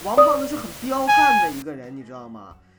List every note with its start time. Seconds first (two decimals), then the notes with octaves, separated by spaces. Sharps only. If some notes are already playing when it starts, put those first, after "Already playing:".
0.17 D5 D#6
1.08 G#5